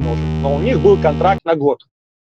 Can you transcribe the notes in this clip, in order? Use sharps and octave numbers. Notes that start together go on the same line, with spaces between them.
D#2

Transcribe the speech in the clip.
нужен. Но у них был контракт на год.